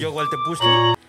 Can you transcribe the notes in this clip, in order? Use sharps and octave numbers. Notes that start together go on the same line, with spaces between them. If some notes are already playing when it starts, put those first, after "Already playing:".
D6
A#2 C#5 A#5 F#7